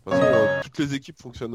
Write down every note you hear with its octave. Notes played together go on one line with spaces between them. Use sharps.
F#2 C#3 C#5
D#5
C#5